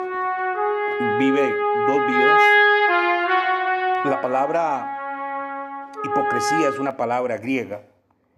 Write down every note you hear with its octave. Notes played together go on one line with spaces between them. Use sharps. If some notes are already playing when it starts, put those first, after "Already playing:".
Already playing: F#4
G#4
G#4
F4
F#4
F#4
C#4
G#4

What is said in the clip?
vive dos vidas. La palabra hipocresía es una palabra griega